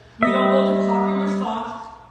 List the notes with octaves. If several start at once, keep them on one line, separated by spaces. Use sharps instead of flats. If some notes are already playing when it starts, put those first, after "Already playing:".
G3 D#5 E5